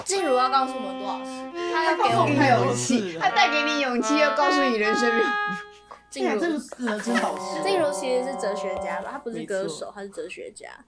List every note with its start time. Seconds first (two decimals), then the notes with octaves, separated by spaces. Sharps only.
0.18 G4
0.54 C4
1.54 F4
2.09 B2
3.30 A#3
4.02 A3
4.41 F#4
4.85 G#4
7.06 F#3 G3 C6